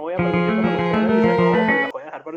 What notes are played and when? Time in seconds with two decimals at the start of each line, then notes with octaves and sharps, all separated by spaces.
0.19 F3 G#4
0.34 F3
0.49 A3
0.63 F3 G#4
0.79 F3
0.93 A3
1.08 A3 A#4
1.24 F3
1.38 F3
1.53 A3 B4
1.68 C#4